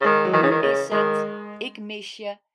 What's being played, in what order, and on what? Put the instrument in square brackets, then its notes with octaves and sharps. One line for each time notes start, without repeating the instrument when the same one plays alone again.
[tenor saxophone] C#3
[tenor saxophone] D#3 [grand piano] G#3
[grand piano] F#3
[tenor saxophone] D#3 [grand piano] E3
[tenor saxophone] C#3
D#3
C#3
[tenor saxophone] D#3 [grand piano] G#3